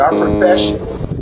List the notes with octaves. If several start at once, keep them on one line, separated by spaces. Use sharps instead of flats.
G#2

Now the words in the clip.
Our profession